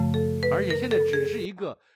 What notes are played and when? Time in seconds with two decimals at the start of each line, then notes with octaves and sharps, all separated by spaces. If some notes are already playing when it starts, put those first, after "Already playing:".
Already playing: F#2 C#3 F3 A3
0.14 A4
0.43 B4
0.70 A#4
0.91 A4
1.13 G#4